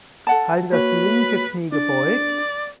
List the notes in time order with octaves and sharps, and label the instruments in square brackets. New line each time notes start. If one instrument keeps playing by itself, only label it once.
[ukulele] A4 F#5 A5
[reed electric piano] A#3 F#4 C#5 [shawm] B4
[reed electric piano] D4 [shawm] D5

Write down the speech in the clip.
halte das linke Knie gebeugt.